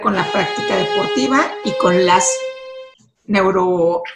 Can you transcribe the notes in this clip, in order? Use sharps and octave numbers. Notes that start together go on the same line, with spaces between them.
G#4
C5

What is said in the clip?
con la práctica deportiva y con las neuro,